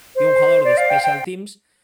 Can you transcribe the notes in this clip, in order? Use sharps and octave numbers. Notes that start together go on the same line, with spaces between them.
C5
D5
F5
G5
G5